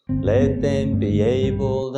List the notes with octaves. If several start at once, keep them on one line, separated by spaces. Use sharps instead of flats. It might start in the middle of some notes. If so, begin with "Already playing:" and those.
G1 C4
G2
B3
G1 A3
G2
G1
G2
G1
G2
B1 G3
A2